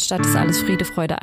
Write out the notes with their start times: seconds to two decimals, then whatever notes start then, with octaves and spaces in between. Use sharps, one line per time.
0.18 A2 D3 A3 D4 C#6
0.42 B4